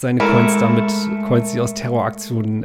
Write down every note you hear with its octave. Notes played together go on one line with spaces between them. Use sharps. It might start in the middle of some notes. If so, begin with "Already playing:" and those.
G#3 A3 E4 A#4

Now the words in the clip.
seine Coins damit, Coins, die aus Terroraktionen